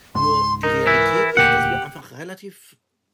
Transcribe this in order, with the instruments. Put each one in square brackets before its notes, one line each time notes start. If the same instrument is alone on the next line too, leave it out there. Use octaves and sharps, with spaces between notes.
[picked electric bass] C#2 G#2 [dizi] C6
[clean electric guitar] D#4 [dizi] A#4
[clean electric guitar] E3 E4
[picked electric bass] E1 D2 A#2 [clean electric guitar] G4 F#5